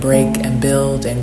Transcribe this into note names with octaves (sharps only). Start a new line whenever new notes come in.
D3 A3 G#5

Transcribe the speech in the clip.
break and build and